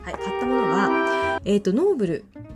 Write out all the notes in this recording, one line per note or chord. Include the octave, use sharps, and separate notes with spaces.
G4 A#4
C4 A#4
E4 G5